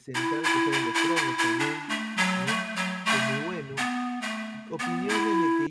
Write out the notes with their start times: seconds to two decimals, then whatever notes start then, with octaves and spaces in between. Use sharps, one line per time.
0.15 E4
0.44 E4
0.72 E4
0.94 E4
1.16 E4
1.38 E4
1.59 D4
1.89 A3
2.17 F#3
2.47 A3
2.76 F#3
3.05 A3
3.78 B3
4.22 A3
4.80 B3
5.09 E4